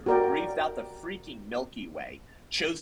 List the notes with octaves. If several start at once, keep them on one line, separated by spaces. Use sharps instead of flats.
F#4 G4 A#4 D5 G5